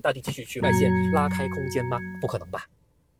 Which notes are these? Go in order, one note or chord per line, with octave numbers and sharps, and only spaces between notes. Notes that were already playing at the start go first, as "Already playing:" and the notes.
F#2 A#2 F#3 A#5 G#6 C#7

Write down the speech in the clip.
大帝继续去外线拉开空间吗？不可能吧！